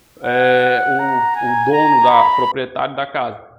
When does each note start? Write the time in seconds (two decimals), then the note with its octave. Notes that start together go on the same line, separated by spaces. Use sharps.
0.24 F#5
0.62 F#5
0.99 A#5
1.36 G#5
1.73 A#5
2.10 B5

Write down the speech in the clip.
é, o, o dono da proprietário da casa,